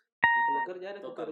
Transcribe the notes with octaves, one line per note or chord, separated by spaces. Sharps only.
A#5